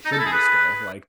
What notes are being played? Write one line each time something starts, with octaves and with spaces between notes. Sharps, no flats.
D#4
A4
E4
G#4
B4